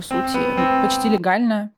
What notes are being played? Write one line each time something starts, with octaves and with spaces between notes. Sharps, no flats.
C4
B3
C4